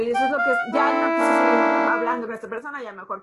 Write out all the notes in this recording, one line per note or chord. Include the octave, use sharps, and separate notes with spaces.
G5
F5
F#5
C4 E4 A4
A#3 C#4 D4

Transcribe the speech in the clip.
Y eso es lo que ya no quise seguir hablando con esta persona, ya mejor